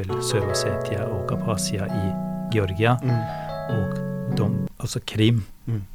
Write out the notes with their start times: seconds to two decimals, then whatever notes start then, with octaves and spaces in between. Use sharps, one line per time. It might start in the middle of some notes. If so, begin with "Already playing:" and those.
0.09 B2 A3 F#4 A4
0.30 G#4 B4
0.42 D#5
0.49 C#5 E5
0.69 B2 A3
1.30 D#3 F#3 B3
1.89 D#3 F#3 B3 E5 G#5
2.50 D#3 A3
3.09 D#3 A3 E5 G#5
3.29 D#5 F#5
3.49 C#5 E5
3.69 C#3 F#3 B3 A4 C#5
4.28 C#3 F#3 B3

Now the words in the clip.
Sør-Ossetia og Abhasia i Georgia, Mm. og Dom, altså Krim Mm.